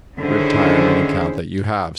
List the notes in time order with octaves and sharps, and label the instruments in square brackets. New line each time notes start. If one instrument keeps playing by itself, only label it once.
[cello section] D3 D#3 C#4 E4 G#4 C5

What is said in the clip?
retirement account that you have.